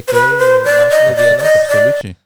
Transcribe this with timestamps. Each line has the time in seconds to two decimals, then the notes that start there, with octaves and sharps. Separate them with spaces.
0.08 C5
0.13 B4
0.39 C5
0.65 D5
0.90 D#5
1.17 D5
1.39 D5
1.43 D#5
1.68 D5